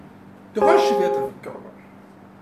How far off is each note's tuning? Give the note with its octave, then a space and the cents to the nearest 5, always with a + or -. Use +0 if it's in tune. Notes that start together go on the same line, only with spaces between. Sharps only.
G#4 -40 C5 +30 G#5 +0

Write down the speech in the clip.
تخش في يتفكرون